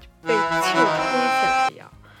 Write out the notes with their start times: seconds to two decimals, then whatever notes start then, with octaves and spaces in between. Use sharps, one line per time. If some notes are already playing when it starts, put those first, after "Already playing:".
0.26 E3 E4
0.50 E3 E4
0.61 F#3 F#4
0.74 E3 E4
0.84 D#3 D#4
0.96 C4